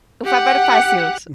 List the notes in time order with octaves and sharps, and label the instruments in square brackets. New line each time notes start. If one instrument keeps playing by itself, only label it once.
[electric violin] G4 F#5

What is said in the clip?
Ho fa per fàcils.